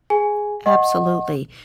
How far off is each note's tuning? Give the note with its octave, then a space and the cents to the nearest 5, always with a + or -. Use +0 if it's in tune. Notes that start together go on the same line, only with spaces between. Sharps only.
G#4 +0 G#5 +0
D#5 +0 F#5 +0 C#6 -45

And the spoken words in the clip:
Absolutely.